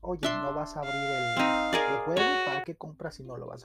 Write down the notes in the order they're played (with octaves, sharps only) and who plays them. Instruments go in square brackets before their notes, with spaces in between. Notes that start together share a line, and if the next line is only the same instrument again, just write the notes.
[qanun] D4 E5 C6
[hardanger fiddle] F5
[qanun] C4 D#4
G#4 A#4 D5
[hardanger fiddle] F#4 [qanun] C#5